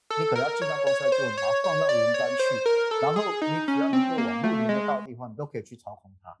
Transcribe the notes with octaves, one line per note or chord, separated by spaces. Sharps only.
A4
A#4
C#5
C#5
C5
C#5
C#5
D5
C#5
C5
A#4
A4
G#4
D#4
C#4
C4
A#3
A3
G#3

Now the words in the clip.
你可能要进到公司来做，把它放到云端去。然后你只要能够网络连得到的地方，你都可以去操控它。